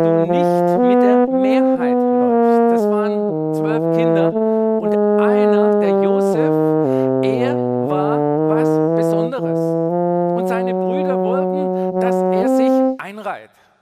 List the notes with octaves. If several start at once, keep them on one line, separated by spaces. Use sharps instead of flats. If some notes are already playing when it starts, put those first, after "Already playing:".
Already playing: E3
F3
B3
C4
B3
A#3
G#3
D#3
E3
A3
G#3
G3
D#3
C3
B2
D3
D#3
E3
E3
F3
F#3
F#3
C4